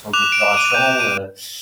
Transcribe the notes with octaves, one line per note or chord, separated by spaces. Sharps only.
D6 F#6 F7
E7
D7
E7
D#7
D6 G6 D#7
E7
D#7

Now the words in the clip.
soit un peu plus rassurant. Euh,